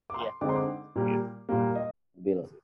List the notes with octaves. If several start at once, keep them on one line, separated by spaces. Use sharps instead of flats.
D6
C6
D3 G#3 C4 D#4 D6
C6
D6
A#2 G3 A#3
A#2 G3 A#3 F5
D#5